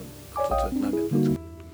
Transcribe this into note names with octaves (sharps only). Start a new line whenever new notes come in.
C#5 D5 G#5 D6
A#1 C#5 D#5 F5 G5 D#6
C4 D4
E4 G#4
D3 G3 A#3 D#4 F#4